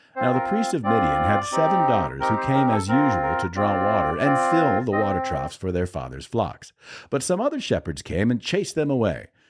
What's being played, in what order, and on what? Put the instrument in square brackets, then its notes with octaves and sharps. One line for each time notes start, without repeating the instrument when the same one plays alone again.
[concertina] C4 F4 C5
A#4
C4 F4 D5
C4 D#4 G4
C4 D#4 G4 A#4
C5
A#4
A4
C4 F4 A#4
A#4
C4 F4 D5
C4 F4
C4 D#5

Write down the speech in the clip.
Now the priest of Midian had seven daughters who came as usual to draw water and fill the water troughs for their father's flocks. But some other shepherds came and chased them away.